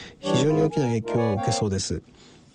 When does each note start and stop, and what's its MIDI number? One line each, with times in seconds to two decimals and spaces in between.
0.24 0.42 52
0.24 0.42 55
0.24 0.42 62
0.24 0.42 67
0.24 0.42 73
0.48 0.66 44
0.48 0.66 49
0.48 0.66 59
0.48 0.66 64
0.48 0.66 65
0.71 0.92 70
0.71 0.92 80
1.05 1.15 57
1.05 1.15 62
1.05 1.15 63
1.05 1.15 65
1.05 1.15 70
1.17 1.34 71
1.17 1.34 73
1.17 1.34 74
1.17 1.34 78
1.17 1.34 80
1.37 1.60 58
1.37 1.60 60
1.37 1.60 73
1.37 1.60 77
1.37 1.60 79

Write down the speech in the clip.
非常に大きな影響を受けそうです。